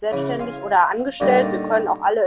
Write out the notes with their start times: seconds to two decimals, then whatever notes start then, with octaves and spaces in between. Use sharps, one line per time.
0.12 C#3 E3
0.39 F5 G#5 C6
1.20 A#2 D3 D#3 G3 D#4